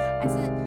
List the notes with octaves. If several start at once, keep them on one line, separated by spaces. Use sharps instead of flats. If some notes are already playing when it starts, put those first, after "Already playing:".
Already playing: C2 D5 F5
C3 D#3 G#3